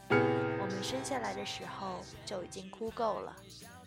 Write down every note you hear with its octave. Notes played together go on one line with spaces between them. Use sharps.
A2 C3 B3 G#4 F6 C#7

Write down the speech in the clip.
我们生下来的时候就已经哭够了，